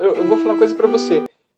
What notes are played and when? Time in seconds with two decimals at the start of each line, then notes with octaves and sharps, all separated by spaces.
0.14 E4
0.80 B3 G4